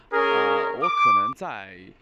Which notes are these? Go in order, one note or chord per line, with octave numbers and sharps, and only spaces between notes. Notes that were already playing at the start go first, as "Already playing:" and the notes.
C#4 G#4 A#4
D6